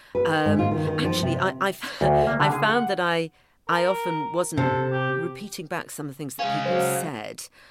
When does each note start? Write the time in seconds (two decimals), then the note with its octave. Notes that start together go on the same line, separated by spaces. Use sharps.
0.15 B4
0.45 G#2
0.59 F4
0.71 D#3
0.87 D#3
1.05 F3
1.22 C3
2.01 D2
2.27 A#3
2.40 D3
2.52 G#4
2.69 F#5
3.68 A#4
4.57 C3 A4
4.92 G4
6.39 G#3 C#4 F5
6.65 F#3 C5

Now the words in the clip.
Um, actually, I I I found that I I often wasn't repeating back some of the things that people said.